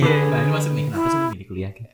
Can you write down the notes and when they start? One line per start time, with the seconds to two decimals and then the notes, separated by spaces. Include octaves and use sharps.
0.02 D3 G#4 B4
0.94 E4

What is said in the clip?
Iya. Nah, ini masuk nih. Kenapa sih lu milih kuliah?